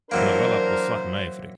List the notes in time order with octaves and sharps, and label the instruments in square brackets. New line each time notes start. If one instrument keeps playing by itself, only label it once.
[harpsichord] E3 F#3 A#3 [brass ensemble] D4 A#4 [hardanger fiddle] C5